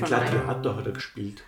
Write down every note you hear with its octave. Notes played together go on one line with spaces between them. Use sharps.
B2
D3
C3